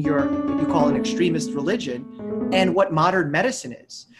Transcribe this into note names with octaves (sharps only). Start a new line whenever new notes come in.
C#4
D4
D4
C#4
D4
C#4
B3
A3
G#3
A3
B3
B3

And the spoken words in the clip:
your what you call an extremist religion and what modern medicine is.